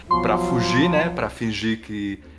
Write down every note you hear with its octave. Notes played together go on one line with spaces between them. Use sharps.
B1 F3 F#3 C6